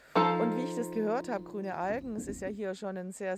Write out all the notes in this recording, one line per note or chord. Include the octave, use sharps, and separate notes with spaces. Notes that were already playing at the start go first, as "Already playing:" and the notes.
F3 D#4 A4 F5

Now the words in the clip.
und wie ich das gehört habe, grüne Algen, es ist ja hier schon ein sehr